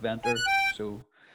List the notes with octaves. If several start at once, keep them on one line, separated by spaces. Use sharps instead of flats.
G#5
F#6
G5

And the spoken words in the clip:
Venter. So